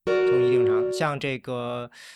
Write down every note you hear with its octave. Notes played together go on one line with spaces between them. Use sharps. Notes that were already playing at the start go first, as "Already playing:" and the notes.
F#4 A#4 D5